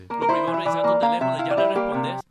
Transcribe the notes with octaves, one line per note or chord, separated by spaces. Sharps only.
A#3 A#4
A#4
E4 C5
E3
E5
E3 D5
A#3
A#3 F5
C3 E5
E4 F5
D5
G3 E5
A#3 G4
C3